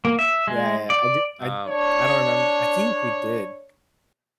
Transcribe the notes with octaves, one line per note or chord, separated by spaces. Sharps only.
A#3
E5
G#3
D5
D4 C#5